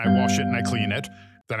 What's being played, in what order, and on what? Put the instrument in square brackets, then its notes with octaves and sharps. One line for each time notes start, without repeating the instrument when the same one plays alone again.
[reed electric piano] G2 G3 B3 F5 G6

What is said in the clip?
I wash it and I clean it. Then